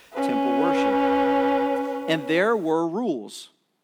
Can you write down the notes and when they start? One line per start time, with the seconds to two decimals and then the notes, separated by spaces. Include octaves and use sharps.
0.13 C#4 B4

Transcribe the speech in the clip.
temple worship. And there were rules.